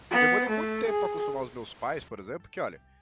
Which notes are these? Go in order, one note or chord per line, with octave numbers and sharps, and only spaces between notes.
B3
A3
G#4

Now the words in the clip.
demorei muito tempo pra acostumar os meus pais, por exemplo, que, olha,